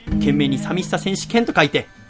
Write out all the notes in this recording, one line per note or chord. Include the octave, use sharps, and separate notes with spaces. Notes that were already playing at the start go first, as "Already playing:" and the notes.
D#3 G#3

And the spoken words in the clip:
懸命に寂しさ選手権と書いて、